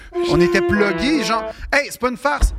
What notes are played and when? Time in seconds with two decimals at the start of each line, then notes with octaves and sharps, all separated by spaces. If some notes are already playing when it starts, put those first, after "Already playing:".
0.14 F4
0.75 E3
1.15 A3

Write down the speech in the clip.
on était plugués, genre, hey, c'est pas une farce.